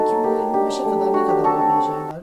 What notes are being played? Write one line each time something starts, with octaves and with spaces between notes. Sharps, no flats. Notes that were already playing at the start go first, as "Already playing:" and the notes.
Already playing: A3 D#4 F#4 A4
F#3
A#3 G4
F#3
D4 G4
F#3
A3
F#3
D4 F#4
F#3 G4
C4 F#4 A4
A3